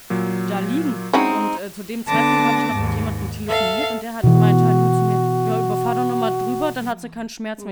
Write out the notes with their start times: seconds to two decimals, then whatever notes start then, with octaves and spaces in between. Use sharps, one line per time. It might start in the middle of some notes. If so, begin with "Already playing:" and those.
0.10 A#2 F#3
1.13 G#3 C4 C#4 D#4 E4 F#4
2.07 D3 B3 A5 D6 A#6
2.73 D#2 G#2
3.48 A4 E5 F5
4.24 B2 E3 F#4